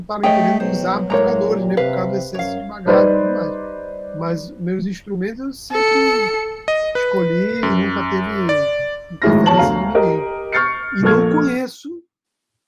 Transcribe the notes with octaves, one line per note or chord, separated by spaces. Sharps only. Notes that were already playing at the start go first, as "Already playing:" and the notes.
A3 G4 G#4 C#5 D#5 G5
B1 F#3 B3 C5
A2 G#3 A#3 C#5 A#5
G#1 A#2 G4
C3 B4 F5
F#2 C#5 F5
G3 D#4 B4 C5 D5
A4 C#7
D#5
B4
F#2
D5
G#1 A2 G#3 E4 F6 A#6
E1 C#5 A5 F#7
D2 F5 A#5
G4 A#4 D#5
C#6 F6 G6 A6 C7 C#7
A#1 A#3 A4 C#6 F6 G#6